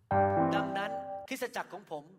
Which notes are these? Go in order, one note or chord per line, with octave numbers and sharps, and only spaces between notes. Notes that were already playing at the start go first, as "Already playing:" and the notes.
G2 D5 G5
E3 C4